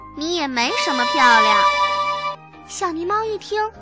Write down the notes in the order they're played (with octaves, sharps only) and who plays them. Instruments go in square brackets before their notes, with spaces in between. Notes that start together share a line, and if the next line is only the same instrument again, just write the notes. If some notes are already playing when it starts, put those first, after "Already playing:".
[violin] D5 B5